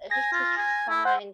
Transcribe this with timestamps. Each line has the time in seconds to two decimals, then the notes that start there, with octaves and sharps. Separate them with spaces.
0.11 G#5 A#6
0.33 F4
0.57 G#5
0.89 E4
1.05 C5 F#5